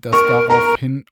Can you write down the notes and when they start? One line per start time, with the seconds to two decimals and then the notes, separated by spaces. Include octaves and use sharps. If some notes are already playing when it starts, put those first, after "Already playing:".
0.13 A#4 C#6
0.50 A#4 A#5